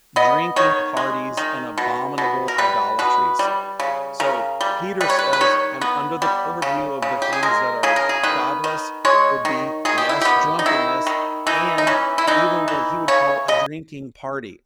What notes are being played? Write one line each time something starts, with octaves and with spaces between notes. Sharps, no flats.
B3 D#5
D#3 C#5
G#3
D#3
B2
B2
A#4
G3 B4
B2 B4
G3
C#3
C#3 A#4
G3
G3 B4
C#5
B4
B4
D#3 C#5
B3
G3
C#3
C#3
G4
G#4
G#3 A#4
C#3 G#4
A#4
G#4
D#3 B4
D#3
G#3 C#5
D#3
D#3 G#4
G4
E4
B3 G4
D#4
D#3 E4
D#3
E3 D#4
D#4
E3 C#4
E4
E3 D#4
E3
C#3 C#5
C#3 D#5